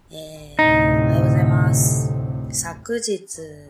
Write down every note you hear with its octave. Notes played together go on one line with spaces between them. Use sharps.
D2 A2 C3 D#4